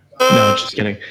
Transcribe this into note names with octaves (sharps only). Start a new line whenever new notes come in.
C4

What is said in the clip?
No, just kidding.